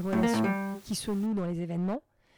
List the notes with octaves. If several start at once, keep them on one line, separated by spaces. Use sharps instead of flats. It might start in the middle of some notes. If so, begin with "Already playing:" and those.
A2
A#3
A2
G3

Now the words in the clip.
relations qui se nouent dans les événements,